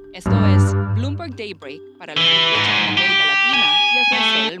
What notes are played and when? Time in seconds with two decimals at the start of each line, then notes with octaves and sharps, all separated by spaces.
0.23 G2
2.17 E3
2.55 G#2
2.98 G4
3.54 G#5
4.12 A3